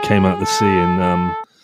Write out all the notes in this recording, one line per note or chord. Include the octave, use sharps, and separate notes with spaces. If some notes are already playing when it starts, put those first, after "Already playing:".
Already playing: G#4
A4
A4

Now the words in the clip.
came out the sea in um,